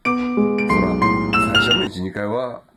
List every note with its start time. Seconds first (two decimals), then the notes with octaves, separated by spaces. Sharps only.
0.05 B3 D6 D7
0.37 G#3
0.58 D7
0.69 B1 C6 C7
1.01 A2 C6 C7
1.33 A2 E6 E7
1.55 F6 F7
1.71 F7